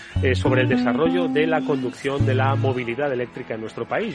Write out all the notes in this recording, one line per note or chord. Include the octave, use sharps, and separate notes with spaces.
F#2
A#2 D4
B3
C4
A2